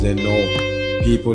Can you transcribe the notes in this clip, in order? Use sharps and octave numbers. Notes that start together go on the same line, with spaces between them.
C5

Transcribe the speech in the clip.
they know people